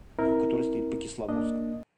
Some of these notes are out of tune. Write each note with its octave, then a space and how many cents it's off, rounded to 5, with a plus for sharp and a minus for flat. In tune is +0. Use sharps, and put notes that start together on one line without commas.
C4 +0 E4 -30 A#4 +0
A#3 +0 D4 +0 D#5 +0